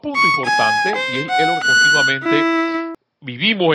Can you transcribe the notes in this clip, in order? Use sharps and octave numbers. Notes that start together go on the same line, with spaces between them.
C#6
G#5
C5
F#5
F#6
E4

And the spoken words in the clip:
punto importante y es, es lo que continuamente vivimos